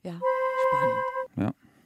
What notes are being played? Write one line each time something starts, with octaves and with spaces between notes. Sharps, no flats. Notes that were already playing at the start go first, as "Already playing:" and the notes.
C5 B5